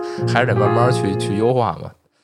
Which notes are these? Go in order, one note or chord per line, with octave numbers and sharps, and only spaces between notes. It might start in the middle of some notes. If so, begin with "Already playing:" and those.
Already playing: F4 G#4
A#2 F3
A#2 F3
G4
F4 G#4
A#2 F3
A#2 F3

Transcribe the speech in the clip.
还是得慢慢去去优化嘛。